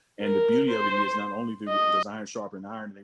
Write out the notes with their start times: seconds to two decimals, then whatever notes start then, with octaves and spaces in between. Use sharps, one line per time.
0.22 A#4
0.71 C5
1.69 D#5